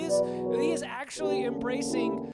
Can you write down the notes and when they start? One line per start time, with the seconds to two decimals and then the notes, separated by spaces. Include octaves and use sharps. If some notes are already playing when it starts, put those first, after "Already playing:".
Already playing: E2 B2 F#3
0.08 B4 D5
0.45 A#4 C#5
1.17 E2 D3 A#3 C#4 G4 B4
1.89 E4 G4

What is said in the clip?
is he is actually embracing